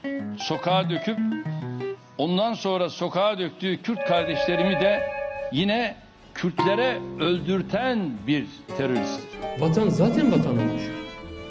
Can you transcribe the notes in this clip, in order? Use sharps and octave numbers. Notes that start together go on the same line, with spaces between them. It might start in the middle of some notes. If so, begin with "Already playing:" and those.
C#4
G#2
G5
C5
E3
E3
E5
A3
D#4
D#3
B2
G4
C#5 D5 G#5
C2 F4 A#5
F#3 F#4 G#4
G#3 C#4 G4 D5 F5 G#5
G#4 B4
D#5 G5
D#4